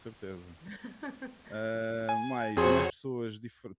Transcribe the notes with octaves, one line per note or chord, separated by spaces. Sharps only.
G#5
F2 F#4 G#4 C5 C#5 C6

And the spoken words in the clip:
certeza. Ah, mais, mais pessoas diferentes.